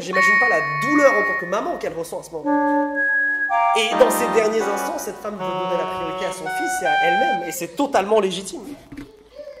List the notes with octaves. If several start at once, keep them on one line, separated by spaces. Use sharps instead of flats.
C#6 A6 A#6 C#7
D4 C#5
G#6
F5 G5 A#5 D6
G3 A3 D#4 F4 G4 D#5
G3 C#4 F#4 G4 B4 F#5
F#3
F#5
G5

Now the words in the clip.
J'imagine pas la douleur en tant que maman qu'elle ressent à ce moment-là. Et dans ces derniers instants, cette femme veut donner la priorité à son fils et à elle-même, et c'est totalement légitime.